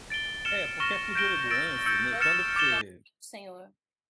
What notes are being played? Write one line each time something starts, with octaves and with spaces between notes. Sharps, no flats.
A6 D7 G7
F6 A6 C#7 E7 G7
C#6 F6 A#6 E7 G7
G6 A#6 D7 G7
E6 A6 D7
E6 G6 C#7
F6 A6 C#7 E7
D6 A6 E7 G7